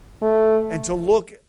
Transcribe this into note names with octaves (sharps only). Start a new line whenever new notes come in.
A3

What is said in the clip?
and to look